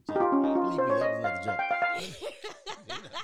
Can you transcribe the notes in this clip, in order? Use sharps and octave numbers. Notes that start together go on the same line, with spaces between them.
D#4
G4
F4
C#4
D#4
F4
C5
C#5
D#5
F5
F5
G5
F5
F5